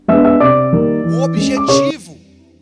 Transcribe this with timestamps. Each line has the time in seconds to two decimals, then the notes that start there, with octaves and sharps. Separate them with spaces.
0.08 G#3 B3 D4 E5 E6
0.25 E5 E6
0.40 C3 D5 D6
0.72 D#3 G3 A#3
1.04 E3
1.36 G#3 C#4
1.57 D6
1.68 C#3 C#5 C#6